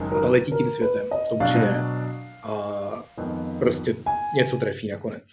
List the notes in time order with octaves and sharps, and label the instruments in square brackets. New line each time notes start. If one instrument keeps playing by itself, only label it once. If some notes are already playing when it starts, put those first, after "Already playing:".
Already playing: [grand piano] F#1 F#2 D#3 G#3
[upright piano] A#4
B4
A#4
B4
D#5
[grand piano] B2 F#3 D4 F#4 [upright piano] F5
[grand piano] F2 D#3 G#3 B3
[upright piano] G#5